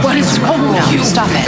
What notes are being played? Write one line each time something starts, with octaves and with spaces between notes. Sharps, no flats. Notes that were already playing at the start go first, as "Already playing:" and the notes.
Already playing: D3 F#3 B3 D4 D#5
F2 C3 E3 A3 D4 E5
F#5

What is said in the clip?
What is wrong with you? Stop it.